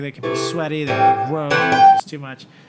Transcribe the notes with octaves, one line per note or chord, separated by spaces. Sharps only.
C3 E3 A3
A2 E3 G3 C4
E3 A3 C4 F#5
G5